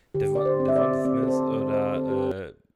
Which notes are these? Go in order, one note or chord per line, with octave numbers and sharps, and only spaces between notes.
D3 G4
D5
C5
C4
E5
D5
C4 D5
A4
C5
D3
C5
C4 A4
G4